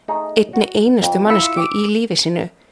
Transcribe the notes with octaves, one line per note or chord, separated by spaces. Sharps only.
A3 D#4 G#4
F#4
F2
E4 F4 E6 B6 C#7
G5 D6